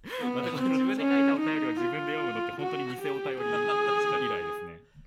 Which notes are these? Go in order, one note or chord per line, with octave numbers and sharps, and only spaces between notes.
B3
C4
C#4
D#4
F4
F#4
G4
G#4